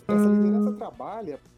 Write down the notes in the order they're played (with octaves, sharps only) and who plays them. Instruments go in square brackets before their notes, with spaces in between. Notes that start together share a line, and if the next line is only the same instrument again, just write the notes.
[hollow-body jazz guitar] G#3